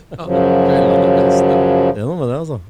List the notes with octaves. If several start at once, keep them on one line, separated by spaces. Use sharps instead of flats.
F#2 C#3 F3 F#3